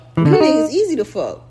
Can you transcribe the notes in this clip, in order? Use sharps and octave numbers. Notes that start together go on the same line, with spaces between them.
E3
D3
F#4
D#4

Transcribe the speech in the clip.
You niggas easy to fuck.